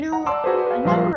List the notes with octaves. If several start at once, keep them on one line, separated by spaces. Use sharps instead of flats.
F#5 A#5
D5 A5 C6 D6 E6
F#4 G#4 B4 C5
B4 F5
A#1 F3 G3 F5 C6 C7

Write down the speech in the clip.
know, a number